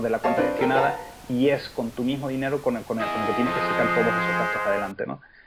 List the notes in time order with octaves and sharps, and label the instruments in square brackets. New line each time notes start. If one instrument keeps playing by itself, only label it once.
[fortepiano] C#5 D#5 F5 A5
C4 D4 B4
A4 A#4 G5
B4 F5 F#5 A5 A#5
[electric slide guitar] E4 G#4 [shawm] D#5
[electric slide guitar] F3 A4 [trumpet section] G#3 G#4 C5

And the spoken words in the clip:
de la cuenta gestionada y es con tu mismo dinero con el, que tienes que sacar todos esos gastos adelante, ¿no?